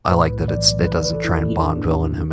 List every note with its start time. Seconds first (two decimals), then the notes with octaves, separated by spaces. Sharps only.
0.11 A2 B4
0.29 B1
0.48 E3 D5
0.68 B1
0.86 E3 B4
0.96 D5
1.05 E3 B4
1.14 A4
1.25 E2 E4
1.43 E2
1.62 A2 D4
1.81 B1
2.00 E3 E4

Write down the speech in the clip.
I like that it's it doesn't try and bond villain him.